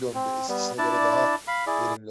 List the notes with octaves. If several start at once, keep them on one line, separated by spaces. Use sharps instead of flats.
C4
G3 B3
D4 E4 D5 A5
F5 B5
E4 G#4 D5